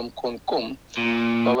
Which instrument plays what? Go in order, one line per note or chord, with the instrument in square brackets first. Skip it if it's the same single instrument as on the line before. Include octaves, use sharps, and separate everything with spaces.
[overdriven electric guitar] A#2